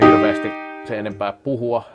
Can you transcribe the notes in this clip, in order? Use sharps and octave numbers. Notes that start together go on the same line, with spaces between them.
D#4 G4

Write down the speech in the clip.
hirveästi se enempää puhua.